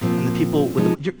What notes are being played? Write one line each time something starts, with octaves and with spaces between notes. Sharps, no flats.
A#2 F3 C4
F3 G#3 D#4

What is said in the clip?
and the people with the.